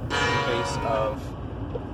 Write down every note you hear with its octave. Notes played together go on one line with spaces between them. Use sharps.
C#3 A#3 B3